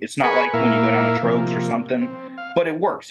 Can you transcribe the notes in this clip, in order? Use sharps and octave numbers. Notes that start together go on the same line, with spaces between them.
G#4 A#4 B4 G#5 B5 C#6
A#2 A#3 E4 A#4 E5 F5
C3 F3 A#3
C4
F5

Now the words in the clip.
It's not like when you go down to Troegs or something but it works.